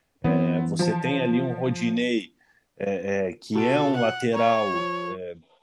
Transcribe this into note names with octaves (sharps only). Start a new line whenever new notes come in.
E3 B3 C4
F3 A5
B2 F4 A4 D7
F#5
C#5 A#5
F3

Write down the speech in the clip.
É, você tem ali um Rodinei é, é que é um lateral, é,